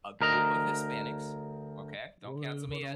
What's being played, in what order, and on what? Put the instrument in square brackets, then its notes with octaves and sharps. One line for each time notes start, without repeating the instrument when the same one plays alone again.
[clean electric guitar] D2 A#4 D#5 A#5